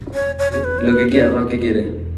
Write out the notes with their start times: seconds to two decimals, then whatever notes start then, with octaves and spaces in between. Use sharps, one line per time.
0.14 C#5
0.39 C#5
0.52 C#5
0.64 B4
0.79 C#5
0.88 B4
1.12 C#5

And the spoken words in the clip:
lo que quiera, lo que quiere.